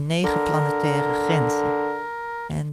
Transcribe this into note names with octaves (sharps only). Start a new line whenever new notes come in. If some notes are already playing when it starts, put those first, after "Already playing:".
D3 A#4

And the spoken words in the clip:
negen planetaire grenzen. En